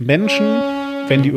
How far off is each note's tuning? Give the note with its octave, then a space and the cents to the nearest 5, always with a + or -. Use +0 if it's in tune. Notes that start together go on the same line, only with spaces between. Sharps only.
C#4 +10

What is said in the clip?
Menschen, wenn die mhm.